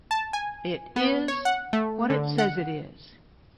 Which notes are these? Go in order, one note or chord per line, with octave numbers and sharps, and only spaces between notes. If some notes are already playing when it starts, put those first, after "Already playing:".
A5
G#5
B3
C#5
F#5
A3
D3
F#5